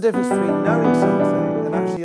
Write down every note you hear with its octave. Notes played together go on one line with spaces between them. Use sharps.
B3
G3
D4
E3
B3
G3
D4
E3
A3
F#3